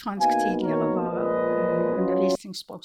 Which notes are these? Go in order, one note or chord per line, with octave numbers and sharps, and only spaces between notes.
B2 A#3 D#4 F5 G#5
A#4 C#5
A#2 F3 G#3 B4 D#5
F#3 C#4 F4